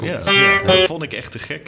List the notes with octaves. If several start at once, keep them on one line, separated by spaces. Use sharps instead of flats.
G3
F#3